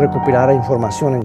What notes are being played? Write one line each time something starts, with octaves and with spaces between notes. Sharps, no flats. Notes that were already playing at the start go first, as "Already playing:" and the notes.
Already playing: F#1 F#2 D3 F#5
A#5
G5
F#5
G5
A#5